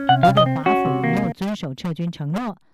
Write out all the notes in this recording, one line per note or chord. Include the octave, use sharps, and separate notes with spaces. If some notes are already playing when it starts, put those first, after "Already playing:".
Already playing: C#4
C3 F#5
F5
C3
D#5
C4
C#4 F#4
C3
A#3